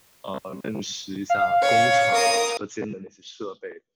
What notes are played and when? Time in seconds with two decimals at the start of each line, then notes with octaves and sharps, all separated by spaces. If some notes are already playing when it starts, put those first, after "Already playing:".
1.30 F5
1.61 C#5
2.14 A#4 D#6